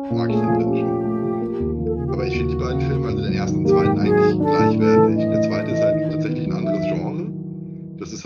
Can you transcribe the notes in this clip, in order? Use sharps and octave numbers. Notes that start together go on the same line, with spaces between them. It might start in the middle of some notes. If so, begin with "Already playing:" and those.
Already playing: C#4
A#2
A3 G#4
F3
C#4 G4
A#2
A3
F3
A#3
D#2
F3
A4
C#3 G#4
G4
A#3 F#4
D#2
F3
C#3
A#3
G#2
F#3
D#3
A#3 G4
G#2
F#3 G#4
D#3
D4 A4
A2
A3 A4
E3
D4 D#5
A2
A3
E3
D#3
D#3
B3
F#3
D#3 E5
D#3